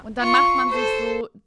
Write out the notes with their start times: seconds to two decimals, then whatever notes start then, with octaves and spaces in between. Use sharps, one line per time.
0.18 F4 C#6
0.68 A4 C5